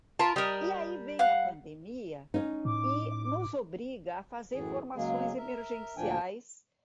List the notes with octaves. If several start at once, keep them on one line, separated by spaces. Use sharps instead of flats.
F4 A#4 A5 B5
G3 A#4 D#5
F5 F#5 F#6
C#4 D#4
A2 D6
F#2 A2 E3 G#4
C#3 F#3 G#3 A#3 G#4
A#4 E5
D2 A#2 F3 D4 G5 G#5